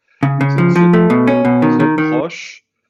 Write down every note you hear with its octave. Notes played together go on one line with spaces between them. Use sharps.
C#3
C#3
F3
F3
A3
B2
C#4
B2
D#3
D#3
D#3